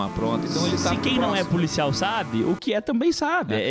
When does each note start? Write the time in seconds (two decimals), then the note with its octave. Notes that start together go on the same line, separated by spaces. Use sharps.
0.06 F3 A3
0.21 D3 F3
0.36 C#3 E3
0.50 A2 C#3
0.65 G2 A#2
0.80 G2 A#2
0.96 A2 C#3
1.25 A2
1.85 A2